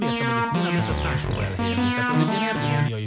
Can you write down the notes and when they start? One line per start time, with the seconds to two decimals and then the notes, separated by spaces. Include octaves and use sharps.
0.02 A#3
0.54 F3
0.78 A2
0.90 D2
1.24 F#1
1.59 A#3
1.77 B3
2.13 D#3
2.28 A3
2.56 D3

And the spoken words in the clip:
értem, hogy ezt miért nem lehetett máshova elhelyezni. Tehát ez egy ilyen ergonómiai